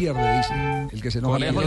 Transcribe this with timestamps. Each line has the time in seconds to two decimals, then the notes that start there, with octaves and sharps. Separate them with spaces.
0.15 A4 F#5
0.50 C#2 C#3 G5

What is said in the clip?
pierde, dice. El que se enoja Conejo pierde.